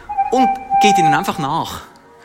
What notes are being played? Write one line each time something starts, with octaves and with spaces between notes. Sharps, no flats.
G#5
G5
G#5
G5
G5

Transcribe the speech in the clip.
und geht ihnen einfach nach.